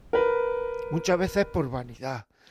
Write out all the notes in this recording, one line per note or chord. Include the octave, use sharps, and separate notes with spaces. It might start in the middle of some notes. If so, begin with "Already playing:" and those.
A#4 B4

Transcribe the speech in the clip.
Muchas veces es por vanidad,